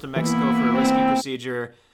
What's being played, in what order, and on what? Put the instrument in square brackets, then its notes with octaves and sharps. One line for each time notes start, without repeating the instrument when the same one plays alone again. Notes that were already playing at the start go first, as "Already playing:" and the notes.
[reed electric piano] E3 [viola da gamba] A#3 B3 E4
[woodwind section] C4